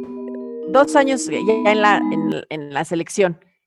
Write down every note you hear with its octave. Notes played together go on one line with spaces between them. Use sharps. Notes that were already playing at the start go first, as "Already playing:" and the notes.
Already playing: B3 G4
D#5
A#4
D#4
D#4
E4
B3
B3
D#4
G#3